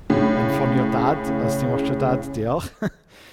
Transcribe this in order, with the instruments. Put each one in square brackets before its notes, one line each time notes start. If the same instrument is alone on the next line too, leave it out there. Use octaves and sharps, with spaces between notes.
[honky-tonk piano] A2 [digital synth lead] C#3